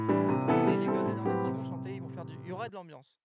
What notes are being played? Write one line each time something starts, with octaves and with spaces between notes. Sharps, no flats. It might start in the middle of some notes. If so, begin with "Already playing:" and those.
Already playing: A2
E3 G3 D4
C3
E3 B3 E4 A4
G3
C4 E4 A4
A2
F#3 C4 G4 B4
C3